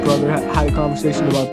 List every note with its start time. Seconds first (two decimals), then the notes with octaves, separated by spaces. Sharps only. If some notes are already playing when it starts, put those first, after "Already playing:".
Already playing: G#2 G3 C4 E4
1.13 C#3 F3 G#3 E4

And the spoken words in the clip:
brother, had a conversation about